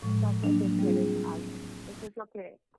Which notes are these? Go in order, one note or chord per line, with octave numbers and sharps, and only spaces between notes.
A2 F3 G#3
F#3 A#3 D4
G3 C4 F4 G#4